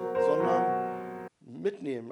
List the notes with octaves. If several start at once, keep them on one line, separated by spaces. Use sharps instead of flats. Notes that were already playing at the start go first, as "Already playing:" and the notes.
Already playing: B2 F#3 A#4 C5
A#4 C5
B2 F#3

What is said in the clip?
sondern mitnehmen.